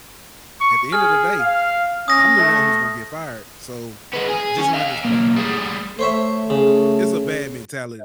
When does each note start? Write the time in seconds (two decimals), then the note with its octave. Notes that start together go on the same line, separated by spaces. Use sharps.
0.60 C#6
0.92 G#4 F6
1.39 F5
2.08 C#4 D#6 A#6
2.37 A3
4.14 G#3 B3
4.30 G#4
4.59 C#4 G#5
4.74 D#5 F5
5.05 B1 A#3
5.36 G3 G#4
5.99 A3 C5 C#5 E5
6.50 C#3